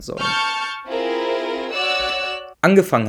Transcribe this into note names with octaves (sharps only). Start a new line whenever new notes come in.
A5 C#6 F6 G6
C4 E4 F4 G#4 A#4
F#4 C#5 D5 E6 F#6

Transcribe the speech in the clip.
sollen. Angefangen